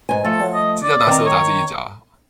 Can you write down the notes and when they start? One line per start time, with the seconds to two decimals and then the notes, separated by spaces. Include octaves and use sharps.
0.09 G#2 G#5
0.24 F3 A3 A4
0.54 D#5
0.83 D5
1.07 D#3 C4 A#5
1.26 C#5